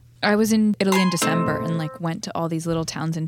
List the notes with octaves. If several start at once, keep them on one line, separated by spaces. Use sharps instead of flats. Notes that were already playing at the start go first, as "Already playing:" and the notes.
G#5 A5 C6
C3 A3 C4 D#4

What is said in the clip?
I was in Italy in December and like went to all these little towns in